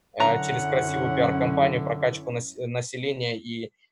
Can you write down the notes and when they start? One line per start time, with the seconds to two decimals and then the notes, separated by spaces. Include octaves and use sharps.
0.20 F#2 D3 C#4 E4 F#5 A#5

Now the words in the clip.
э, через красивую пиар-компанию прокачку населения и